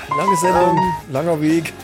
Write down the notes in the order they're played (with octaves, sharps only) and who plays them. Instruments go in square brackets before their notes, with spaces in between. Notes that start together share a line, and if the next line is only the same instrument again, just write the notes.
[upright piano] C6
B5
A#5
G#5
A5
A#5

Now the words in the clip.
Lange Sendung, Ähm, langer Weg.